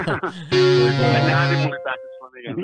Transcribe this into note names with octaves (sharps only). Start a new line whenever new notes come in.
C#3 F#4
C5 F5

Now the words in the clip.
hogy, De ö, nyári immunitás is van, igen.